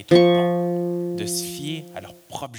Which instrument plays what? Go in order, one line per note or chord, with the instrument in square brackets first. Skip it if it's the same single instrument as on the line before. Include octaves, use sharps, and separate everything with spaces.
[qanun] F3 C#6